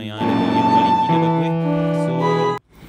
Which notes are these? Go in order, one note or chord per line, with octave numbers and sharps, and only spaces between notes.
F#2 A#2 A5
E3
D4
G#4 B5